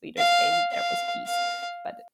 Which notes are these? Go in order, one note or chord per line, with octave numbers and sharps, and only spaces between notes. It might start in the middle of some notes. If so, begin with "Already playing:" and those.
F5
F5
F5